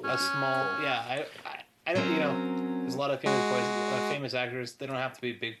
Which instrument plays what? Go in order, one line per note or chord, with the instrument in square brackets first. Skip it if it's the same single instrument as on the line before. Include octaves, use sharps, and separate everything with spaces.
[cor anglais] C#4
[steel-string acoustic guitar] F#3 C4 C#4 A#4
[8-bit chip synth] G#3 F#4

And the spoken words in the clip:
Would a be small cool. yeah I, I i don't you know there's a lot of famous voice uh, famous actors they don't have to be big